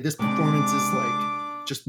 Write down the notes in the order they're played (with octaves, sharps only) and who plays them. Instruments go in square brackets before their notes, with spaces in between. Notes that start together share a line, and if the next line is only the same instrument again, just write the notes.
[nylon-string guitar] C3 G#3 [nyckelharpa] D4 D6